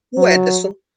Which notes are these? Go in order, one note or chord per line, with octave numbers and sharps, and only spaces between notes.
F#3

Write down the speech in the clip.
O Ederson,